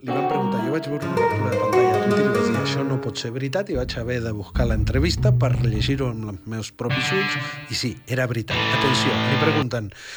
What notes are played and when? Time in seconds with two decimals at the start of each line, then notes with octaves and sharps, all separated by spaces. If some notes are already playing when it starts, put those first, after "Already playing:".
0.08 D3 C4 F#4
0.31 G3 A#4
0.59 E4
1.02 F3
1.17 A#4
1.30 G#2
1.52 C5
1.73 F#4
1.94 G#3
2.11 G#3
2.35 A#3
2.54 C#3
3.75 F2
4.55 D2 F#3
4.73 D2 G#2
5.17 B2
5.54 D3
5.75 D4
6.91 D3
8.51 A2 E3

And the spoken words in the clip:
li van preguntar, jo vaig veure una captura de pantalla a Twitter i vaig dir, això no pot ser veritat, i vaig haver de buscar l'entrevista per llegir-ho amb els meus propis ulls, i sí, era veritat. Atenció, li pregunten,